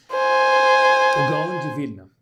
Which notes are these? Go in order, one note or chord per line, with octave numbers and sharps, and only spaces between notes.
C5 G#5